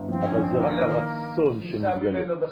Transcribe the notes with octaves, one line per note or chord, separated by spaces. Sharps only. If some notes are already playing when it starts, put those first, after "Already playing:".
Already playing: G1
F3 C4
C#4
A#1
C4
A#1
A#3
D#3